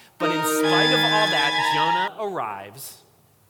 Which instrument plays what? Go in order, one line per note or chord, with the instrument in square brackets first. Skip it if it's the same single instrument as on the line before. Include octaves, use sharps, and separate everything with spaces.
[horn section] D#4 [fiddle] A#4
[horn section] D#3 [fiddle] G#5 B5 [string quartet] G#6 A6
[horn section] A#5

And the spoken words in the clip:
But in spite of all that, Jonah arrives.